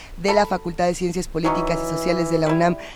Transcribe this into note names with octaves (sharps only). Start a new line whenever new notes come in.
A4 B5
E3 F#3 C#4 D#4
G3 E4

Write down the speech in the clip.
de la Facultad de Ciencias Políticas y Sociales de la UNAM.